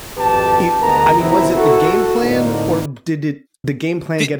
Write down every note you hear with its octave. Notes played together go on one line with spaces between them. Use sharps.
G#1 F2 G4 B4 A5
D2 G#2 B3 A#4 A#5
B1 E2 C4 E4
F#4 A4
A2 D3 A#3 C4 D#4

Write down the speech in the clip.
it, I mean, was it the game plan or did it the game plan get